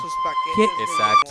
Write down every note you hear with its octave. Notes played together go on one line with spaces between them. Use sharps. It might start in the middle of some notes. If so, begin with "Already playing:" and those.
Already playing: C6
D6